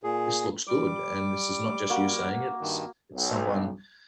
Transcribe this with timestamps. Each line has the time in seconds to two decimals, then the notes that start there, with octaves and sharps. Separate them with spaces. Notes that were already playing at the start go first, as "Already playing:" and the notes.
0.04 A#2 G#4
0.67 G3 D6
1.90 A#3 F#4
2.61 G2 D#3
3.14 B1